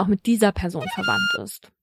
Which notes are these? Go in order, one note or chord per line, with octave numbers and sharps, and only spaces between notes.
D#5
F#5
A#5
F#5
F6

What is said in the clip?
auch mit dieser Person verwandt ist.